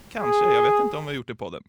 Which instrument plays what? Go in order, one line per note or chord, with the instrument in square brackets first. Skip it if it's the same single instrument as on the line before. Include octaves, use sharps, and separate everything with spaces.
[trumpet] G#4